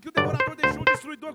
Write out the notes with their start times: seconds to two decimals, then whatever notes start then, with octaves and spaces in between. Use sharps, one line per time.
0.17 G2 D3 F#3 D5
0.40 C5
0.63 D2 C5
0.87 C5